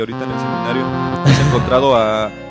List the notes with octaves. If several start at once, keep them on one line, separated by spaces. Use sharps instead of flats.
C3
A#3
F3
C3
F3
F3
D2
F#3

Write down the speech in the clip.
ahorita en el seminario, has encontrado a,